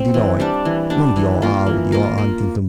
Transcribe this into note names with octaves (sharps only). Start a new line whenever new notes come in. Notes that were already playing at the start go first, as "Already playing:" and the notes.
Already playing: C4
E3
G3 D4
E3
G3 D4
E3
A#3 F4 A#4
E3
A#3 F4 A#4
A#3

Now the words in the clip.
di noi, non di Oahu, di Huntington